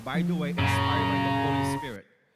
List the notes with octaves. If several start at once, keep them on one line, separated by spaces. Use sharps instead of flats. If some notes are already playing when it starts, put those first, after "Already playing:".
F3
F#2 A#2 C#3 A#5